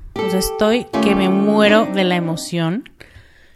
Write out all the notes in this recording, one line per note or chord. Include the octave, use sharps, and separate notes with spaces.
G4 A4
D#3 A3 C#4 F4 G4
C4 D4 D#4